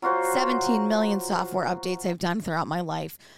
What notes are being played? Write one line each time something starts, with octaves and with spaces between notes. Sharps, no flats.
F#3 F4 F#4 C5